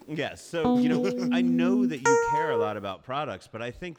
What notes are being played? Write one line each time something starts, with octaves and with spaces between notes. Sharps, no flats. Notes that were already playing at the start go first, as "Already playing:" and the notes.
B3
A#4